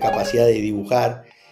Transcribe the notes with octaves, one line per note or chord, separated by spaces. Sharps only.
G5
C#5
G#5
D5
C#5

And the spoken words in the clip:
capacidad de dibujar